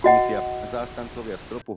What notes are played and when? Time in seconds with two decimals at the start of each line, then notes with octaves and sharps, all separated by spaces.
0.04 F#4 D#5 F#5